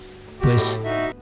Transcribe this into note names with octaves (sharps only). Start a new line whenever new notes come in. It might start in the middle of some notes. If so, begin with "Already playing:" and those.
B2 F#4 G4
A2
D#4 F#4 E5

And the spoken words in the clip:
pues